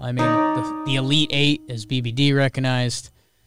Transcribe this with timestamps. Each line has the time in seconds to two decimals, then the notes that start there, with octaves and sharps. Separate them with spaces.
0.19 D#4 C#5 D5